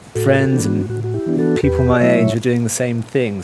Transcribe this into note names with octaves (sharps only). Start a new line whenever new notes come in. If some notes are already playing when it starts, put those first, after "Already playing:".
A2 F#4 A4
F#4 A4
E3 B3 D4
F#4
A2 F#4
F#4
E4 G4
E3 B3 D4
F#4 A4
E2 G4 B4
D5
B2 F#3 A3 E4 C#5 E5